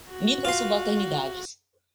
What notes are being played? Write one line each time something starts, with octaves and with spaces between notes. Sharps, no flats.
F#4
F4 C6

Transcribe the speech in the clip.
microsubalternidades,